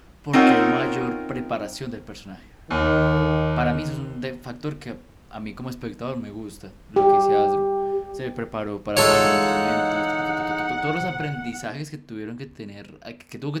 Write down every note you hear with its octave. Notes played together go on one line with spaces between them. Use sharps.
C4 D#4 F4 A#4 C#5 F#5
D#2 D#3
G4
E2 G#3 D#4 F4 A4 C#5 F#5